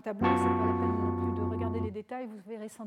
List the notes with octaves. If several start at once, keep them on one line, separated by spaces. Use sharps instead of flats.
F#2 B3 F4 F#4 A5 C#6